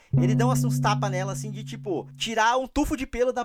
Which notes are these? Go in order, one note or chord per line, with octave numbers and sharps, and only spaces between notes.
C#3 B3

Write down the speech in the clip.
Ele dá uns, uns tapas nela, assim, de tipo, tirar um tufo de pelo da